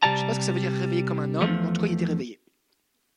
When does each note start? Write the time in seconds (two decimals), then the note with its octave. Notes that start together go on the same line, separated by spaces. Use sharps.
0.03 C3 G3 D5 A5 A#5
1.41 E2 F3 A3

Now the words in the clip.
Je ne sais pas ce que ça veut dire réveiller comme un homme, mais en tout cas il était réveillé.